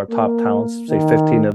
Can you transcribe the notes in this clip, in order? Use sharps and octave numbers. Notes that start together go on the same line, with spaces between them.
A#3
D#3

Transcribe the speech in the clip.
our top talents, say 15 of